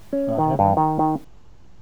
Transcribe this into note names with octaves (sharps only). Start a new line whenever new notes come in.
C#4
D#3
G2
D#3
D#3